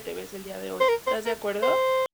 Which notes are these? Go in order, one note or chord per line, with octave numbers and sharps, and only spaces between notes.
C5
A#4
C5
A#4
C5